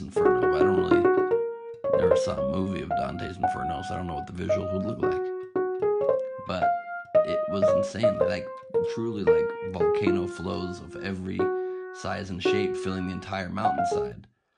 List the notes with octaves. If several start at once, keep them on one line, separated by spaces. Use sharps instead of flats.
G#4
F#4
F#4
F#4
F#4
F4
F#4
F#4
A#4
C#5
C5
A#4
C5
C#5
F5
F#5
D#5
F#4
F#4
G#4
C#5
C5
F5
D#5
D#5
C#5
D#5
C5
A#4
A#4
G#4
F4
F#4
F#4
F#5
F5
G#4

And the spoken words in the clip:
Inferno, but I don't really never saw a movie of Dante's Inferno, so I don't know what the visuals would look like. But it was insanely like truly like volcano flows of every size and shape filling the entire mountainside.